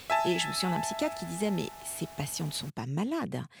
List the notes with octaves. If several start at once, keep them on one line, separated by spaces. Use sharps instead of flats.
E5 G#5 A5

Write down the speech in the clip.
Et je me souviens d'un psychiatre qui disait mais ces patients ne sont pas malades,